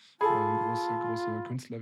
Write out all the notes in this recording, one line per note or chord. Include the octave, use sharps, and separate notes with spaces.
F4 G#4 A4 A5 B5